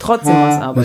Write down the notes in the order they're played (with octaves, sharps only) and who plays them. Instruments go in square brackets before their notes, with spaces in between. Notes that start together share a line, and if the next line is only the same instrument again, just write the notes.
[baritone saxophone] D3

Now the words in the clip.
Trotzdem was Arbeit.